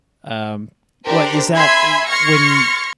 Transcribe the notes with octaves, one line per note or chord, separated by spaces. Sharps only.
D4 G4 A#4 C5
E5 G#5 B5 C6 G#6
C6 C#6 F6 G#6 A#6 C#7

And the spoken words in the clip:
Um, well, is that when